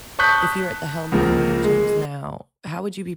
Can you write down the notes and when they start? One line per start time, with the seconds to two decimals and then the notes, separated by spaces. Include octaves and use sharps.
0.19 A5 C#6 D#6 F#6 G6 B6
1.12 C#2 F3 A#3
1.64 G#3